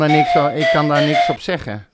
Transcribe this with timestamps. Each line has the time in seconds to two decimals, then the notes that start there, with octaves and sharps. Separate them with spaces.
0.09 F#5
0.26 F5
0.61 E5
0.95 D#5
1.13 F5